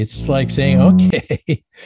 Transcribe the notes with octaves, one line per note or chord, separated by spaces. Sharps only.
A#1
F#2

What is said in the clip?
It's like saying, okay,